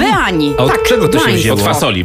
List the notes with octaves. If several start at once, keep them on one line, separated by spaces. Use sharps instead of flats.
A4 A#4